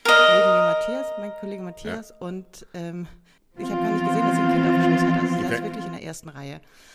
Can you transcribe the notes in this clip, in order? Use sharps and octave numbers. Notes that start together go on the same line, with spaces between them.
A#4 D#5
E3 F3 B3 C4 F4